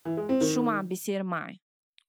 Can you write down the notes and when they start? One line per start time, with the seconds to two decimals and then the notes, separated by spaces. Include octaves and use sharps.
0.05 E3
0.17 G#3
0.29 C4
0.41 D#3